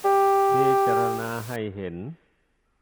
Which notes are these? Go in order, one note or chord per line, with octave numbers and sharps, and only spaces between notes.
G4